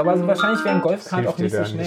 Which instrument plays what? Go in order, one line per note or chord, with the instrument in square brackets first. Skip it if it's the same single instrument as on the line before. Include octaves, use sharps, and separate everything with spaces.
[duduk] F3 [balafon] D#4 F#4
[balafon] G#3 C6
[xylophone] D6 D#6 F6
[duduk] D#4 [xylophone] G6
[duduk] C#4 [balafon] B4 F5 [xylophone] A5